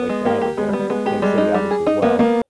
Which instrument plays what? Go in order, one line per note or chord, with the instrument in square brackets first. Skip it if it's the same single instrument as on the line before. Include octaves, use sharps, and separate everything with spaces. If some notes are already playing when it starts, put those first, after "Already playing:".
Already playing: [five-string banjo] B3
G#3
[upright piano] A#3 [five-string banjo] G4
[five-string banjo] G4
[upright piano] G#3 [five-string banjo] B3
[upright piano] G3
[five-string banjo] B3
[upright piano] G3
[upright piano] G#3 [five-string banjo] B3
[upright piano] G#3 [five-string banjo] G4
[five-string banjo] G3 [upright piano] G#3
[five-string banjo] D#4
G3
G#4
D#4
[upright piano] A#3 [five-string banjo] B3
[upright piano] A#3 [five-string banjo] B3